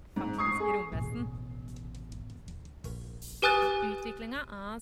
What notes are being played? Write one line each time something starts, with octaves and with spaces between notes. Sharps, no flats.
G#2
C#6 D#6 C7
G#4
A1 B2
G4 B4 G#5 D#6 F#6 A6